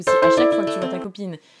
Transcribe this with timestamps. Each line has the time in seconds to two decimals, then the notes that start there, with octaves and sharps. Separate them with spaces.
0.07 A4 C5
0.22 E4 C5
0.37 E4 D5
0.52 E4
0.67 A3
0.82 C4